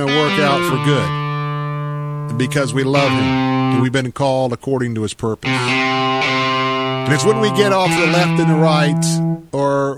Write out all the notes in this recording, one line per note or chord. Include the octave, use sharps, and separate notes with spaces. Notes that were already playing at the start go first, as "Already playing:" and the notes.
B3
G3
F3
D3
D3
C3
C3
B2
C3
D3
C3
E3
F3
E3